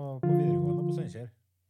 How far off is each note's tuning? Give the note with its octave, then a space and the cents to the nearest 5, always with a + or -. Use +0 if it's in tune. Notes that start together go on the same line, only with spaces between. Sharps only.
D3 -5 F3 -10 F4 +0